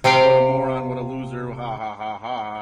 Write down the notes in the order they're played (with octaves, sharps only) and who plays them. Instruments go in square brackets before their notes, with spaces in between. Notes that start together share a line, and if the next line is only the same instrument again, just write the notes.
[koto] C3 C4 F5 G5